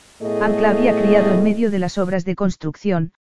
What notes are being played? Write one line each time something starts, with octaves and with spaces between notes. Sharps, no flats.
A2 A3 B3 G#4 D#5